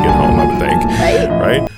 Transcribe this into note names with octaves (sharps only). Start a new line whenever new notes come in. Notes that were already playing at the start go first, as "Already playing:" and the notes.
Already playing: B1 D3 G3 A5
A#3 G#5
A#2 G#5
F3 G#5
B1
A5
A#3 G#5
A2
F3 E5
A1
A1 D#5
A2